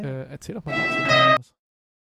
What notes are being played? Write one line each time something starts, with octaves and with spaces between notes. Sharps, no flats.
E5
C3 D#5